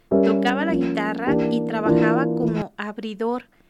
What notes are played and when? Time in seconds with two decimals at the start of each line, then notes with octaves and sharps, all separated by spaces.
0.11 G3 C#4 G4 A#4 E5
0.69 F3 A#3 C#4
1.27 E3 A#3 D4 G4
1.85 E3 A#3 D4 F4
2.43 E3 A3 E4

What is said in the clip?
tocaba la guitarra y trabajaba como abridor